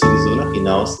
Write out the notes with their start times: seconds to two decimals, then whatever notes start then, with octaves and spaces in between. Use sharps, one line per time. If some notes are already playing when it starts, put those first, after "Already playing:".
0.02 D#2 G#2 C#4 A4 C#6 A6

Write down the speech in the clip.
sowieso noch hinaus.